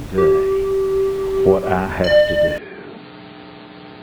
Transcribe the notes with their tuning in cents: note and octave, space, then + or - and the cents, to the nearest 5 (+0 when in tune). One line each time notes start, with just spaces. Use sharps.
G4 -20
D5 +35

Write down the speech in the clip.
day what I have to do.